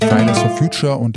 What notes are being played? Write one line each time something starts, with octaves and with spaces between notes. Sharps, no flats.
A3
B3
F3
G3
F4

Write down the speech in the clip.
Fridays for Future und